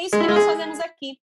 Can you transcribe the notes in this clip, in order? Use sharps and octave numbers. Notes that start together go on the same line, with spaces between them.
G#3
E4
G#3
G#4